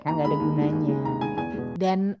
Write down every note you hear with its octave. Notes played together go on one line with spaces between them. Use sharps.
D#2 A#5
D#3 G#3 B5
D#2
D#3
G#3
D#2
D#3 G#3
D#2 A#5
D#3 G#3 G#5
E2 G#5
B2 G#3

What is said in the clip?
kan nggak ada gunanya. Dan